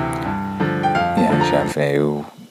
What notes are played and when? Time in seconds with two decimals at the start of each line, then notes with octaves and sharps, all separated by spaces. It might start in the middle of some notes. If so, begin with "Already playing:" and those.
Already playing: D2 C3 E3
0.26 G2
0.60 D3 F3
0.83 G5
0.95 F2 F5
1.17 A5
1.30 D3 F3
1.41 A#5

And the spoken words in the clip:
E aí já veio